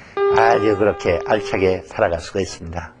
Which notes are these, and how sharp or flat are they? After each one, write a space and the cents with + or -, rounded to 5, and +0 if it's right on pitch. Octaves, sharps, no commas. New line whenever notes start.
G4 +30